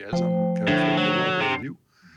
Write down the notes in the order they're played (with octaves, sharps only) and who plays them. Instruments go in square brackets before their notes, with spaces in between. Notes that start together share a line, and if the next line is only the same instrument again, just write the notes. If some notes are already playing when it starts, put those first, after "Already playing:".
[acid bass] F3 [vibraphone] A3 C5 G5
[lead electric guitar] A2 [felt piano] D3
[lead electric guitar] F#3
C3